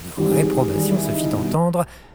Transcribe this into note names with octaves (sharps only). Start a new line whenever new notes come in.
G#1 G#2 E3 G3 G4
G#4
D#2 D#3 G3 G#4
E4
E4
D#4
E4
B2 G3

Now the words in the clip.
de réprobation se fit entendre,